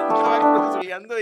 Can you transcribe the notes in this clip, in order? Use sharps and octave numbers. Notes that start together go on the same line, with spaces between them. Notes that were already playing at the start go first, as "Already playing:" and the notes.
Already playing: B3 D4 E4 G4
A3
B3
D4
B3